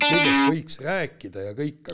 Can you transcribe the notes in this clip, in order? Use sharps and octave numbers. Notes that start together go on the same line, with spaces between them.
D4
D4
C#3